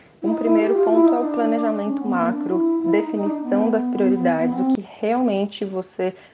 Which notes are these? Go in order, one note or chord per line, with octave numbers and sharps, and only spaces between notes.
E4
D#4
E4
G4
F4
E4
D#4
D4
C#4
B3
A#3
D4
E4
E4
D#4
D#4
D4
B3
B3
C4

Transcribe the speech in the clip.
Um primeiro ponto é o planejamento macro, definição das prioridades, o que realmente você